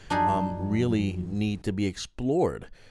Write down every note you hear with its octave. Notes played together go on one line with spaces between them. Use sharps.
F#2 F3 F#3 D4 D#4 G#4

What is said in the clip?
um, really need to be explored,